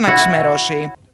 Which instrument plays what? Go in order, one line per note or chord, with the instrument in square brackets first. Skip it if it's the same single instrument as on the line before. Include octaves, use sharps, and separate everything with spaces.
[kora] E4 F#4 C#5